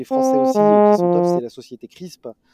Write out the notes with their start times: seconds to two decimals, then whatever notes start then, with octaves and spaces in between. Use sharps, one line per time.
0.11 C4
0.55 G#3
0.98 F3